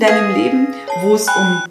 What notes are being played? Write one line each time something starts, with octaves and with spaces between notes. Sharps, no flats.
G#4 B4 F5 A#6
C#5 A5 C7
G5 G#5 B5 F#6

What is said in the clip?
deinem Leben, wo es um